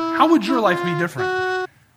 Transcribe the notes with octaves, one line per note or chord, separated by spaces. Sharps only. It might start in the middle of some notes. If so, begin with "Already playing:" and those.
Already playing: E4
E4
F4
F#4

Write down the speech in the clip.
How would your life be different